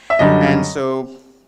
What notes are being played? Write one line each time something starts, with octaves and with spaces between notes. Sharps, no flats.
E5
F#2 D3 G3 D#5